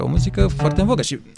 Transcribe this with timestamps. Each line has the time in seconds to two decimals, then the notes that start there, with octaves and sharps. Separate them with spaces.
0.16 B2
0.40 C#3
0.59 D3
0.78 D3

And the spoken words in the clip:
O muzică foarte în vogă și